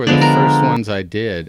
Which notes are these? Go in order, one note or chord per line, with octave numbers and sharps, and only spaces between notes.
D3 F3 G#3 B3 D5
A#4